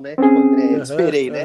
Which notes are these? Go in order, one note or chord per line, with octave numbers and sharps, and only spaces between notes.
C4 C#4 G#4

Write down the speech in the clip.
né? Tipo, André, eu esperei, né?